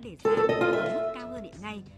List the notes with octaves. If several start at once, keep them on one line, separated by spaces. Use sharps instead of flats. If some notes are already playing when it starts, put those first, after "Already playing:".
A4
A4
D#5
F4
E5